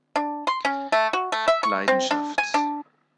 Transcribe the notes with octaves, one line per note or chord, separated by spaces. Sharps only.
D4
C6
C#4
A3
F#4
A3
E5
C#6
C4
D4
G#5
D4